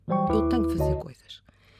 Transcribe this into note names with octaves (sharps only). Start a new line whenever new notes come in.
E3 F#3 G3 C5 G5 C#6
D#2 E4 B4 D6
D2 D3 F#4 C#5 D#5 A5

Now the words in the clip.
Eu tenho que fazer coisas.